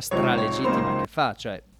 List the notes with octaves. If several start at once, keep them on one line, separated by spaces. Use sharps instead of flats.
C#2 C3 F3 C4 D#4 C#5
C#5
C#2 C#3 F#3 A#3 D#4 C5